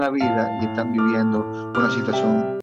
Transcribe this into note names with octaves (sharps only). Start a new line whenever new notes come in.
A2 F5 A5
A2
A3 D6 F6
A2
C3 D6 F6
G3 E5 G5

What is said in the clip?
la vida y están viviendo una situación